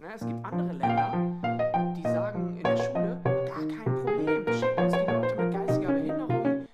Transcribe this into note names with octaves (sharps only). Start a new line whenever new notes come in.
A#2
F3
A#2 G5
F5
G5
F3
A#2 F5
D#5
F3 G5
A#2 D#5
F3
A#2 C#5
C#5
F3 D#5
C3 C#5
D#3
C3
G#4
D#3
A#4
A#2 A#4
C5
F3 C#5
C#5
A#2 C#5
C5
F3 A#4
G4
C3 D#4
C#4
D#3
D#4
C3 F4
C#4